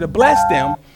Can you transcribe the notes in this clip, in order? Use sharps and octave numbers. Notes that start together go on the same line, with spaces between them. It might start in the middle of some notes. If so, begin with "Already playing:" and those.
Already playing: C2 B2 G3
A5
G5
F5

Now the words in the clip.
to bless them,